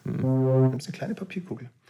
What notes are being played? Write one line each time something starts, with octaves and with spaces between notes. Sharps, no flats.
C3